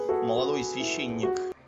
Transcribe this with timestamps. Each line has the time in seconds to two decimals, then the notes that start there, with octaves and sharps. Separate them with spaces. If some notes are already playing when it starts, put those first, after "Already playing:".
Already playing: G#4 B4
0.09 F#4 A4
0.38 F#4
0.80 E4
1.23 F#4